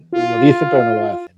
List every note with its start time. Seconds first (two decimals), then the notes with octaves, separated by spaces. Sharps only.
0.13 F4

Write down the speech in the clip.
lo dicen pero no lo hacen.